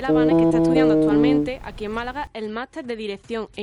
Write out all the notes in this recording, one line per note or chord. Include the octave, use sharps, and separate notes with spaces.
D#3
E3
E3
D#3
D3